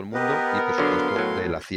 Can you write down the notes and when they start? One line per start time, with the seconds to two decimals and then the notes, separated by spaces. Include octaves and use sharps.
0.14 B3 G4 A#4 B4 D#5
0.78 D3 F#3 F5 C6
1.16 A2 F#3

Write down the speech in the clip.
el mundo y por supuesto de la CIA